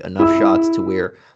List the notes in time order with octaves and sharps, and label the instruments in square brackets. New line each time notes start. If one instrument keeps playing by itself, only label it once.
[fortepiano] E4 E6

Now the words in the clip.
enough shots to where